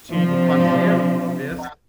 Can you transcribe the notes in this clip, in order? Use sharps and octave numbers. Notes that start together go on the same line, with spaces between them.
C3 F3 D4